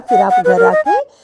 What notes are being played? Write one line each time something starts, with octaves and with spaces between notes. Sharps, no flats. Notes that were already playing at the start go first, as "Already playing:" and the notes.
F#5
F#5
B4
A#4
D#5
G#5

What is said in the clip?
फिर आप घर आके,